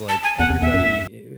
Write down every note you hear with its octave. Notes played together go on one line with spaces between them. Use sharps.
A5
G#5
E2 F#5
E2
E2 E5
F#2